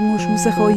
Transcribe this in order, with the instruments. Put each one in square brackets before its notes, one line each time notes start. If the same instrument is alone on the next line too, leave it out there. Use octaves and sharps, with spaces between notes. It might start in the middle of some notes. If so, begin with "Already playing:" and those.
Already playing: [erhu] G#5
[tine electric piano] F3
F3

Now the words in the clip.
musst rauskommen?